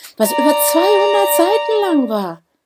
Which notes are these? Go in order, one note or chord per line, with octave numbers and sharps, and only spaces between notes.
D5 A#5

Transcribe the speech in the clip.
was über 200 Seiten lang war.